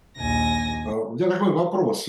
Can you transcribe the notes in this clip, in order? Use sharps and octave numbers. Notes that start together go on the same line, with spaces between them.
A#1 D#2 G#5 A#6